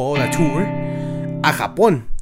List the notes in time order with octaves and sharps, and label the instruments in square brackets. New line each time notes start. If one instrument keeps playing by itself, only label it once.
[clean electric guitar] E2 C3 D4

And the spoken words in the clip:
o la Tour, a Japón